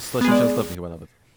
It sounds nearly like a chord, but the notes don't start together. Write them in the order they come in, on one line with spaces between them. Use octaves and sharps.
B3 G#4 G#3 D5